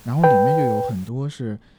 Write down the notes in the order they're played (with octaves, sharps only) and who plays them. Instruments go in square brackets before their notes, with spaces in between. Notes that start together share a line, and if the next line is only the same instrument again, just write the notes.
[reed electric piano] B4 G5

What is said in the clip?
然后里面就有很多是